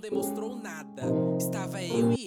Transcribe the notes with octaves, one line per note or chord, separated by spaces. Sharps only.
G#3 C#4 G4
C3 F3 C4 D#4 A#4
A#2 G3 A#3